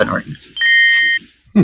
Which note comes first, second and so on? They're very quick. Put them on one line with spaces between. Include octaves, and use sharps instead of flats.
G7 A#6 C7